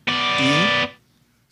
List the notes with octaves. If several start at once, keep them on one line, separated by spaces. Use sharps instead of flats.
B3 D5